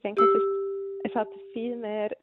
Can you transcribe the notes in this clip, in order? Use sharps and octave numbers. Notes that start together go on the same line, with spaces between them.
G4 E6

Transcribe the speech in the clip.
denke, es ist, es hat viel mehr